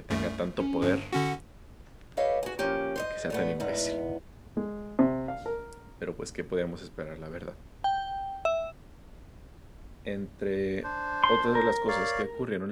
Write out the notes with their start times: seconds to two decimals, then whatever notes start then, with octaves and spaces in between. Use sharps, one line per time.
0.10 C2 F#2 A3
0.60 C#4
0.82 G1 G2
1.13 D3 C#4 F#4 F#5
2.17 G4 A4 B4 C#5 D#5 F5
2.43 F#4 G#4
2.59 F3 A#3 C#4 G4
2.96 C5 C#5 D#5
3.30 A#2 A3 B3
3.60 E2 G#2 B3
4.57 G#3
4.99 C3
5.28 F5
5.46 A#4
7.84 G5
8.45 E5
10.84 D4 C5
11.24 C6
11.55 A#4
11.88 C#5 D5 F5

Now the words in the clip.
tenga tanto poder y que sea tan imbécil. Pero pues, ¿qué podíamos esperar, la verdad? Entre otras de las cosas que ocurrieron